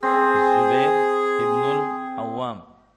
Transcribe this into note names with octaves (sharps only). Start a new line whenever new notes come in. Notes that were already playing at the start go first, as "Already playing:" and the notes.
C4 G#4